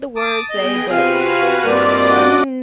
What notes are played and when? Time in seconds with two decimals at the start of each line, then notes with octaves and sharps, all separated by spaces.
0.16 A5 D6 D#6
0.49 B3 G#4 D#5 G5
0.90 C3 C4 F4 F#4 B4 F5 G#5 F6
1.64 G2 A#2 A#3 C4 D5 D#5 D6
2.09 D4 F#4